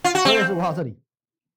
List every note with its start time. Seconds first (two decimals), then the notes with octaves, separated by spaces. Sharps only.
0.04 F4
0.15 F#4
0.25 C4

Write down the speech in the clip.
十二月十五号这里，